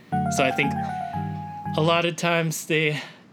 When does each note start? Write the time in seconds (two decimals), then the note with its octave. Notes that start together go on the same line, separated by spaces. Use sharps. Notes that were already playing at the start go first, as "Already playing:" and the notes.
0.12 F#2 D3 F#3 A3 F#5
0.26 F5
0.38 F5
0.51 G5
0.63 F#2 D3 F#3 A3 G#5
0.76 G5
0.89 F#5
1.01 F5
1.13 G2 D#3 G3 G#5
1.65 G2 D#3 G3 G#5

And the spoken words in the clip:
So i think a lot of times they